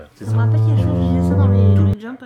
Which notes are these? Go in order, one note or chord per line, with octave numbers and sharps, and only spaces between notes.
A2
F2
G2